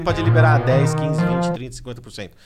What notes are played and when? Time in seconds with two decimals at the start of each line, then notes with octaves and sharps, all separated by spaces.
0.09 G#2
0.25 A#2
0.55 B2
0.72 D#3
1.18 F3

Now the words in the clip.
pode liberar 10, 15, 20, 30, 50%.